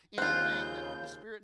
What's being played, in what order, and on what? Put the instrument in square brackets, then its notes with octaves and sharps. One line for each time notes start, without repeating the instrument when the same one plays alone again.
[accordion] D#2 C#3 G6 [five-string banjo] C4 F4 [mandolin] F#6